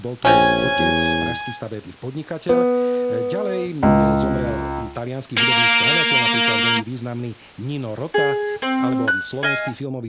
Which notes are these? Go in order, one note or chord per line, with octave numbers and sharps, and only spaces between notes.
A#1 C3 C#4 G#5
E2
B3
C#2
A#3 A#4
G#4
C4
F#6
D#5 F5 G#5